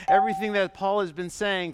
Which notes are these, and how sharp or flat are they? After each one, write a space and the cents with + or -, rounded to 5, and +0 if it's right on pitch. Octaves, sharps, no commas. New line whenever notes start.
G5 -25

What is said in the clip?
everything that Paul has been saying